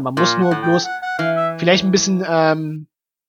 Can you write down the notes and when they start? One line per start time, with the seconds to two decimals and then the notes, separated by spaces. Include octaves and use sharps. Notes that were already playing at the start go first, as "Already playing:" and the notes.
0.17 A#2 F5
0.40 F#5
0.51 A2
0.63 G5
0.84 F#5
1.02 F#5
1.18 E3 F5
1.36 E5